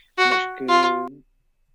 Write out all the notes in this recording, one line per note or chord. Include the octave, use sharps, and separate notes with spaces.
F#4
F4